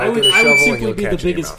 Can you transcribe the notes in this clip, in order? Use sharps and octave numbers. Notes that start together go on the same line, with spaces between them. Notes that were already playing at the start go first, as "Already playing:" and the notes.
F#7
D7
D7